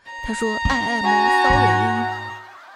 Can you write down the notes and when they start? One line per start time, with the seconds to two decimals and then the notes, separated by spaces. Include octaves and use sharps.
0.12 A#5
0.65 C#4
1.04 F#4 F#5 G#5
1.50 G#2 A3